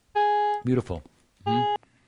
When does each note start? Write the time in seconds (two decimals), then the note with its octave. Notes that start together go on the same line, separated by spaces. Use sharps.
0.16 G#4
1.47 G#4